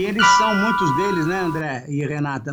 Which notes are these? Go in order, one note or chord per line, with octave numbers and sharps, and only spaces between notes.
B5 D6 F6 F#6